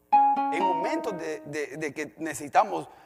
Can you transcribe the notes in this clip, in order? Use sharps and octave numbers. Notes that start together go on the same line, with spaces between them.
C#4 G#5
C#4 G#5
E4 A#5
D#4
D#4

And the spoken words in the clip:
En momentos de que necesitamos